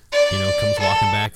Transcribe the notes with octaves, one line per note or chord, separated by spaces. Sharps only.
D5
A4